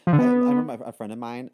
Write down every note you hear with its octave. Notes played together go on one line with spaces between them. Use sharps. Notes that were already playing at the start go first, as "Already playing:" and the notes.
F3
D3
B3